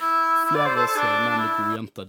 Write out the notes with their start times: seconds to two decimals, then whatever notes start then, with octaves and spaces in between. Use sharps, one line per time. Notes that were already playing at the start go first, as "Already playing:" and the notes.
Already playing: E4
0.45 E4
0.55 D5
0.65 C5
0.76 A4
0.86 A4
0.97 D4
1.29 D4
1.38 E4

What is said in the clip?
Flere scener med godjenta